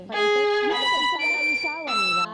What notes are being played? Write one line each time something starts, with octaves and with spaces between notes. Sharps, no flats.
G#4
B5
D7
E6